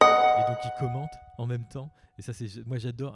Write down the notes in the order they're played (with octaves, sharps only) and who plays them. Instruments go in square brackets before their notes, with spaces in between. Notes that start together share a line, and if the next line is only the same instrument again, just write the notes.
[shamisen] D#5 [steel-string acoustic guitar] F#5